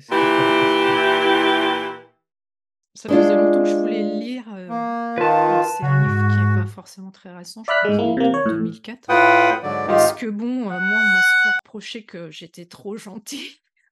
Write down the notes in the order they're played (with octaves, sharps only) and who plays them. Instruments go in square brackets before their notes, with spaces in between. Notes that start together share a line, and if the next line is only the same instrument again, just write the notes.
[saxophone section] A#2 E3 E4 G4
[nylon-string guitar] G#3 D4 F4
[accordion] A#3
[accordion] D#3 F4 [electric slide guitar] B4 A5
[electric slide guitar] C#3 [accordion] F#4
[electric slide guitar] G#2
[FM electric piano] D5 E5 B5 F6 F#6 B6
G#2 G#3
A#3 E4
C3 A#3
C#5
A2
[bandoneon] A2 F4 B4 F#5 G5 D#6
G#2 D3 F#3 D5
G#2 D#3 D#4 F4 G4
[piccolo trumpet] F#5